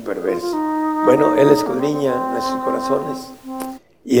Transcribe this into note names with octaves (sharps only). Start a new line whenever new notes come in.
G#4
F4
F4
D#4
A#3
C4
C4
C4
C4